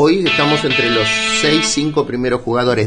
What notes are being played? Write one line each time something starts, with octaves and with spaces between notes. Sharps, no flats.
A3
A3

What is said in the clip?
hoy estamos entre los seis, cinco primeros jugadores.